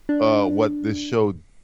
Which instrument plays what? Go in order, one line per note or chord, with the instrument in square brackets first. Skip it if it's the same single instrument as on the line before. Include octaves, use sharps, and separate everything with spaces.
[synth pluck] D4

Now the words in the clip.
uh, what this show